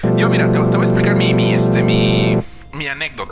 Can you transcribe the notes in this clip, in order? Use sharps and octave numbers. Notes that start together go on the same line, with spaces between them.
B2 F3 G3 A3